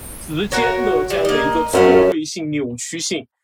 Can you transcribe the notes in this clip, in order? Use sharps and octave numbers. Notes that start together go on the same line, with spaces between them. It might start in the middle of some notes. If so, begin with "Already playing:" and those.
F#4 A#4 C#5
G3
A#3 D#5
F#2 A3 C#4 F5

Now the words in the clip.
时间的这样的一个错位性、扭曲性，